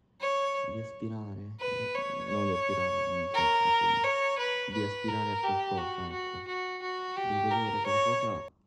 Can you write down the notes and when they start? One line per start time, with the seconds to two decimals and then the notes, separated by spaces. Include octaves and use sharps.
0.21 C#5
1.60 B4
1.94 C#5
2.29 C#5
3.34 A#4
4.03 C#5
4.38 B4
4.73 B4
5.08 A#4
5.43 G4
5.77 F#4
6.12 F#4
6.47 F#4
6.82 F#4
7.16 G4
7.51 A#4
7.86 C#5